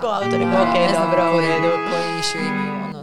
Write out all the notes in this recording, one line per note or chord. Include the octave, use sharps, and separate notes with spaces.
A#2 A#3 G4
E3 F4 E5
E4
G#4
G3 B3